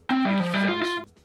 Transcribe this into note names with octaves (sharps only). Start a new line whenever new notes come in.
C4
G3
F3
G3
F4
F4